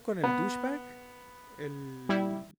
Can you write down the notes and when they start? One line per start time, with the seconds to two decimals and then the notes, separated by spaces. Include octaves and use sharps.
0.24 B3
2.09 G3 E4